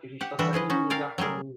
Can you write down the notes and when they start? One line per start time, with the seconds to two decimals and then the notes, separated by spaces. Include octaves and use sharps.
0.21 G4 F#5
0.39 D3 E3 G3 F#4 E5 F#5
0.53 F3 G#4 B4 D#5
0.70 C#4 D#4 F#4
0.90 A#4 C#5 D5 F5 G5 G#5
1.18 F#3 G3 A3 G#4 A#4